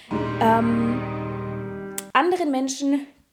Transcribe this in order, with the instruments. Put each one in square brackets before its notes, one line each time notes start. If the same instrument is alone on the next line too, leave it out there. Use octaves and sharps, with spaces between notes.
[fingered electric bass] D#1 [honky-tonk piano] G#2 G#3 D4 [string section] D#3 C4 [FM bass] G3